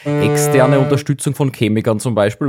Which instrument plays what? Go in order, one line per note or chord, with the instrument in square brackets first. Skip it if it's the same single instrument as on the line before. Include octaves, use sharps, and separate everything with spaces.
[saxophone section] D3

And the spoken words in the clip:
externe Unterstützung von Chemikern zum Beispiel?